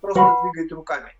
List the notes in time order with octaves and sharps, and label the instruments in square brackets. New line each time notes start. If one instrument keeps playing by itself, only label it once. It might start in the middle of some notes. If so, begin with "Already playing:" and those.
[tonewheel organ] F#3 F#4 [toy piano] B4 F#5 B5